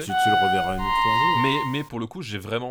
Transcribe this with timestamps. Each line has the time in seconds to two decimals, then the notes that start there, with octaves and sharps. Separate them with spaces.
0.11 F#5
0.82 A#5 C6